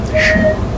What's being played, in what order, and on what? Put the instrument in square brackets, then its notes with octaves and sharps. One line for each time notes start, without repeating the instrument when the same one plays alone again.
[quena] D#5